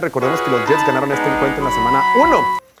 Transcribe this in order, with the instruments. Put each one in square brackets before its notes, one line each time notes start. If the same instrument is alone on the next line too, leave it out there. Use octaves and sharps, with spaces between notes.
[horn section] F4 F#4 G#4 B4 C#5 D#5
D#4 A5 B5
G#3 B3 D4 D#4
F#3 B5